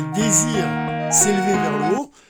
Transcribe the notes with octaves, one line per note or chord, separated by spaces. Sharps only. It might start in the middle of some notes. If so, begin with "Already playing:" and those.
Already playing: D#3
F#5
D#3 D#5
A#3 F#5
F#5
A#3
D#5
G#5
F#4 F#5
G#3
F#5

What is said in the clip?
désire s'élever vers le haut,